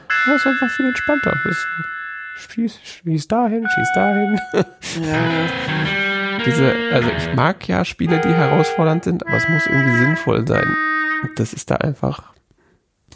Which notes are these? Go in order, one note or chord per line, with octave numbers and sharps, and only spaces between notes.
E6 F#6 G#6 A6 C7 E7
F#5 F#6
B1
C4 B4
D#3 F#3
G3
A#3
E2
G#4 A#4 F#5 G5
E4
D#4